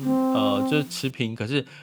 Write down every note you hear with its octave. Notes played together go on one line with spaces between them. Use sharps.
C4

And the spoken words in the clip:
呃就是持平，可是